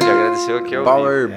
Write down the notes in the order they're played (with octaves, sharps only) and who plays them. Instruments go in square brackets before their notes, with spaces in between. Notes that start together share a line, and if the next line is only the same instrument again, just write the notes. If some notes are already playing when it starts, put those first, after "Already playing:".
[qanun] F4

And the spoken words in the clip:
Já agradeceu aqui Power vivo.